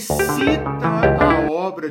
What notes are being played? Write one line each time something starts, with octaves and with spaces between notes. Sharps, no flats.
D2
G4
D3
G4
C#2 A4
C#3
E3
C#2 G4
C#2 D4
E4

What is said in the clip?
cita a obra